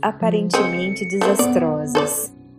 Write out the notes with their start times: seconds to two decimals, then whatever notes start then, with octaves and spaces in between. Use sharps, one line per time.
0.21 F3
0.54 G#3 C4 C#7
1.21 A3 A#3 C4
1.39 B3 D5
1.95 A4 C5 D5